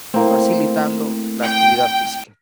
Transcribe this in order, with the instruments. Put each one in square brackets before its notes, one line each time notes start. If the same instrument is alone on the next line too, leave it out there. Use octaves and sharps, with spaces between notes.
[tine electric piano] A3 E4 [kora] A#3 C4
[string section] G5